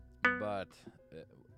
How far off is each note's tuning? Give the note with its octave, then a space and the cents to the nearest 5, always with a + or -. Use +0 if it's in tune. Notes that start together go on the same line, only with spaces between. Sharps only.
B3 +0